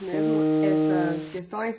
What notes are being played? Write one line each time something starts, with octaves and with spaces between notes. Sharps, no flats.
D#3